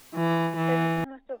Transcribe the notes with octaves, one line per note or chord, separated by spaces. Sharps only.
E3
E3